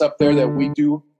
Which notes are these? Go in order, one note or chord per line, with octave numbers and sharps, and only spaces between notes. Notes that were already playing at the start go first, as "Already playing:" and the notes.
D3
D3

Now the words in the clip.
up there that we do